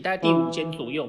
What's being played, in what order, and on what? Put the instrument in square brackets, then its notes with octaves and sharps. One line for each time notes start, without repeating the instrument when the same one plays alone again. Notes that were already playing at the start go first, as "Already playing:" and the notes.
[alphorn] E3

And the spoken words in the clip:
大概第五间左右。